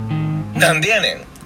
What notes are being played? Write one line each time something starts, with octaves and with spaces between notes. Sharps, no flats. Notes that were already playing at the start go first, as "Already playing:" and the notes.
Already playing: A2
D#3
G#2
D#3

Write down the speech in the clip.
なんでやね